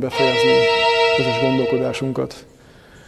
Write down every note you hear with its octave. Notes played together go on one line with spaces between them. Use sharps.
A#4 E5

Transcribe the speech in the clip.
befejezni közös gondolkodásunkat.